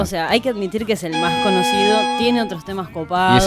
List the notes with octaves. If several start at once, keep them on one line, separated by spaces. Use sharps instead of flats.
B3 G#5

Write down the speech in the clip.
o sea, hay que admitir que es el más conocido, tiene otros temas copados.